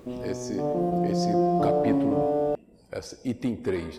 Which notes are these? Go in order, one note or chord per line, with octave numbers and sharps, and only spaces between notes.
B2
D3
F3
F3
F3
F3
D3
C#3
D3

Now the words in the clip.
esse, esse capítulo essa, item 3.